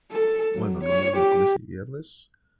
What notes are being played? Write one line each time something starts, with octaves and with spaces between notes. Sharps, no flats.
A4
F#3
C#5
G4